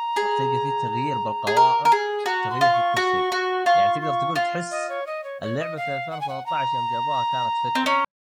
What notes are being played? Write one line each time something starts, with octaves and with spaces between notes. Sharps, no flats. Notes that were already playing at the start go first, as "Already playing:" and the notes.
Already playing: A#5
G#4
G#4
A#4
A#4
G#4
F#4 A#5
C6
F4
C#6
F#4
F#4
F4 C#6
C#6
F4 F5
D#5
C#5
D#5
C#5
C#5
D#5
F5
F#5
G#5
F#5
A#5
C4
C#4 A#5